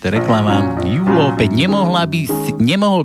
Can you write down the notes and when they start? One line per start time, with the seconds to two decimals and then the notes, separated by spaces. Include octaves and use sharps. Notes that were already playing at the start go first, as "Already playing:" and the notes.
0.16 A#1
0.47 A#2 F#3 C#4
0.77 A#1
1.07 A#2 F#3 C#4
1.37 F#2
1.68 D#3 G#3 C#4 G#4
1.98 F#2
2.29 D#3 G#3 C#4 G#4